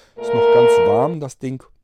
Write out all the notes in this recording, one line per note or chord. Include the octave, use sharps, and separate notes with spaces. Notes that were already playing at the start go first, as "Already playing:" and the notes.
A#2 A3 A#4